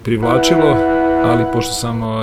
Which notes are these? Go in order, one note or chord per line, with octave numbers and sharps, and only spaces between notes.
E4 B4 F#5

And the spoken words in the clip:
privlačilo, ali pošto sam